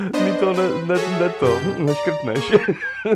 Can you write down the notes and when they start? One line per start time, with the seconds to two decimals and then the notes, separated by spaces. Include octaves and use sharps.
0.13 B3 D4 C5 D#5
0.54 C4 B4
0.95 F#4 G#4 A4 C#5 E5
1.43 F#2 B2 G4 G6
1.87 D5 A#5
2.35 A#3 G#4 C#6